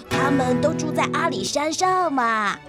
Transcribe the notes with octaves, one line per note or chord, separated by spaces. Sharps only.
B2 E3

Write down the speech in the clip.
他们都住在阿里山上吗？